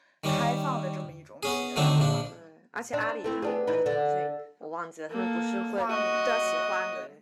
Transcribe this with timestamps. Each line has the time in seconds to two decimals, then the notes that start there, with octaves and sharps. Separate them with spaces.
0.24 D#3 G3 C#4
1.43 B3 C#4 G#4
1.76 D3 D#3 F#3 A3 C4 D4
1.98 A#1 F3 D4
2.93 C4 D4 D#4
3.24 A3 C4 E4
3.42 B3 D4 G#4
3.67 E3 D#4 B4
3.86 D3
5.10 A#3 A4
5.88 F#4 D#5